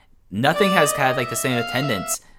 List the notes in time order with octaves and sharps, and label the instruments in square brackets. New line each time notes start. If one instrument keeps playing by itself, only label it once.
[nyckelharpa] D5
D#5
E5
F5
E5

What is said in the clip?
nothing has had like the same attendance